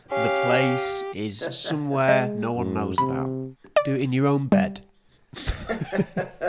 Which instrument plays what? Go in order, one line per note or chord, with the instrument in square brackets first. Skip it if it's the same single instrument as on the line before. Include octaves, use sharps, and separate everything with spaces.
[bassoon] C#4 [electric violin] G4 [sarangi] F5
[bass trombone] G#3 [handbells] D#5
[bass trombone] F#2
[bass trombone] C3 [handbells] B5
[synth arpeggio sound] D5
G3